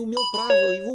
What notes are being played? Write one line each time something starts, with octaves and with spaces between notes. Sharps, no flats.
B5
B5
C#5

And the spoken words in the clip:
умел права его